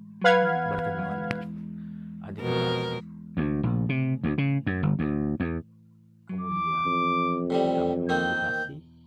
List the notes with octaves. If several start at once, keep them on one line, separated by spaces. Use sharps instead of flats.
B4 F5 F#5 B5 F6 G#6
F2 B2 A#4
D2
A#1
C3
D2
C#3
F#2
G1
D2
E2
D6
F2
A2 C3 G3
D#3 A#3 C4 G6